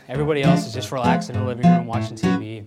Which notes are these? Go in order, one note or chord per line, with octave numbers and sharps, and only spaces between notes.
D2
D3 F3 G#3 D4
G#2
F3 G#3 B3
G#2
F3 G#3 B3
A2
F#3 C#4 F#4 B4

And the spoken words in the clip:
Everybody else is just relaxing in the living room watching TV.